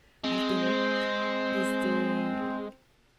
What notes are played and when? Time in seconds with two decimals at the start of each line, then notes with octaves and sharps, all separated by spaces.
0.24 G#3 C4
0.63 C5